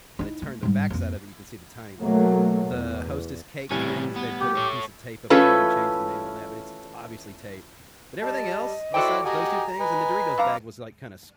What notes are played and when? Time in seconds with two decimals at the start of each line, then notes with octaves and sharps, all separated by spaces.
0.19 D#4 E4
0.42 A3
0.63 G#2 G3
0.90 F2 A#3
2.00 B2 F#3 A3 A#3
2.69 E2
3.70 A2 C3 E3 G3 C#4
4.16 B3
4.41 G4
4.57 A4 C#5
5.30 E3 A3 C#4 F4 A4 B4
8.22 G3 D#5 A5
8.94 E4 F#4 A4 C5 D5 G5
9.25 G4 D#5 F#5 G#5 A#5
9.80 B4 D#5 G#5
10.38 F#2 F5 A#5 D6